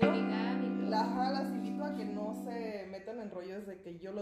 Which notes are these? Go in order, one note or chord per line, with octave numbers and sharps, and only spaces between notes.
G3 B3 C4 D4 F4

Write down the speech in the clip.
seguridad y todo. la- ajá, las invito a que no se metan en rollos de que yo lo